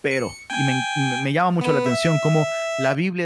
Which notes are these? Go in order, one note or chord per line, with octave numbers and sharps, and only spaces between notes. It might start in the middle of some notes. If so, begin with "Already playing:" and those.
C#7
G5 G#5
B3
E5